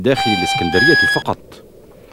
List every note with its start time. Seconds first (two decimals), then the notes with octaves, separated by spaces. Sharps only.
0.16 G5
0.74 G#6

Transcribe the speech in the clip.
داخل الإسكندرية فقط.